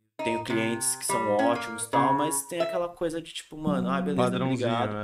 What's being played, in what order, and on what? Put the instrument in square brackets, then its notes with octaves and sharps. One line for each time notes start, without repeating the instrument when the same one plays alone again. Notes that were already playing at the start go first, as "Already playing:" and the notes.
[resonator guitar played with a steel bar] D#4
C3
G3
C#4
A#3
C#3
E5
[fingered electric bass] F#3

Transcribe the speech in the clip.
tenho clientes que são ótimos tal, mas tem aquela coisa de tipo, mano, ah, beleza, obrigado, né?